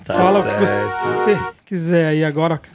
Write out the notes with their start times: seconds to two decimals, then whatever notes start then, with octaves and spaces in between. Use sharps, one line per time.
0.13 A#2 F3 G#3 D4 F4
0.35 D#4 F#4
0.56 F#4 A#4
1.00 B2 G#3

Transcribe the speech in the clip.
Tá Fala certo. o que você quiser aí agora.